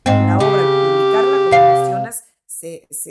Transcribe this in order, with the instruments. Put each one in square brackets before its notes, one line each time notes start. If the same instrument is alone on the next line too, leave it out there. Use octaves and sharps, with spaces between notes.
[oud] G#2 C4
[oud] C#3 [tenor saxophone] G4
[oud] C3 F5